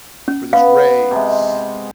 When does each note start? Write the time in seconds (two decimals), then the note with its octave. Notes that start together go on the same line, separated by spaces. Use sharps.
0.28 C#4
0.53 B3 F5
1.11 C3 G#3